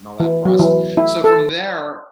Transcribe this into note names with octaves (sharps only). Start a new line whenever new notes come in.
E3
F#3
E3
E4
A4